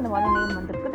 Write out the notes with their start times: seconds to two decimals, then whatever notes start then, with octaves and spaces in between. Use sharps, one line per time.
0.14 G#5
0.25 C6
0.35 F#6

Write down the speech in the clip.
அந்த மனு நேம் வந்திருக்கு.